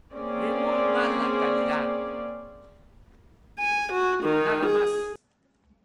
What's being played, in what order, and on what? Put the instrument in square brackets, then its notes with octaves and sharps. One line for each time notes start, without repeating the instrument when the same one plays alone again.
[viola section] A#3 C4 C#4 G#4 D5
[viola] G#5
F#4
D#3
G#4